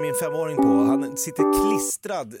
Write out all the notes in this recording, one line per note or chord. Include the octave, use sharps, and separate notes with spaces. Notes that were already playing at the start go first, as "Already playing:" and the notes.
Already playing: B4
C#4 G4
D4 G4